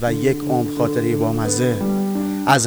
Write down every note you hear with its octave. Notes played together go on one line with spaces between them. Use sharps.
D3
D3
D3
D3
B3
G3
D4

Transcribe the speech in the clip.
و یک عمر خاطره بامزه. از